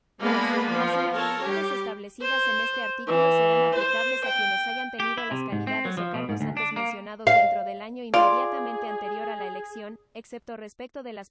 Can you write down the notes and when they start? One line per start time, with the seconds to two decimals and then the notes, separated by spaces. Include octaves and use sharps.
0.22 G#3 A#3 B3 D4 B4 B5
0.72 F3
1.13 A4 A#4 C#5
1.45 G3 G4
2.22 C5
3.07 E3
3.75 C5
4.26 G5
5.00 G4
5.18 E4
5.31 C3
5.52 G#2
5.67 C4
5.85 F#3
5.97 F3
6.14 B2
6.29 G#2
6.41 D2
6.57 D4
6.76 A#3
7.27 F5
8.14 F4 G#4 D5